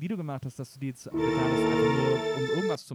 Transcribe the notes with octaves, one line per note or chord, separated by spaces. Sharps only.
D#2 E4 A4 A#4 A6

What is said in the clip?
die du gemacht hast, dass du die jetzt getan hast, einfach nur um irgendwas zu